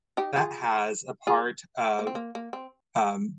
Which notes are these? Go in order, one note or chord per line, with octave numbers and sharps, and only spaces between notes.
D#4 G4
F4 G#4
F4 G#4
A#3
C4
A#3
A#3
C4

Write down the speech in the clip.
that has a part of um,